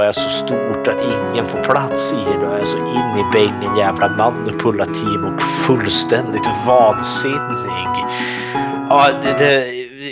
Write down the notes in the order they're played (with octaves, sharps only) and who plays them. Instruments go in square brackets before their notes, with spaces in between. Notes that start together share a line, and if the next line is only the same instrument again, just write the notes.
[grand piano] C#3 E5
G#3
G#3 C#5
C#3
C#4 B4
C#5
C#3
B4
F#3
C#3
G#3 E5
C#3
C#3 C#5
C#3
E3 G#4
B3
E3 B4
B3
B3 G#5
B2
B5
B2
B2
B3 C#6
E3
E3 F#6
E3
G#3
E3
E3
E3
E3 E6
C#3
C#3 B5
E3
E3
B3
B3
C#3
B5
B2 G#5
B2
C#6
B2
E6
B3
B2 F#6
B3 E6
B2 E6
B3 B5
B3 B5
B2
B2
B2
C#3 G#5
C#3
E3
C#4
B2 E5